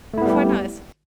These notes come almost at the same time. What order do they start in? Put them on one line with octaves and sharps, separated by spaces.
A3 E4 B3 G3 G4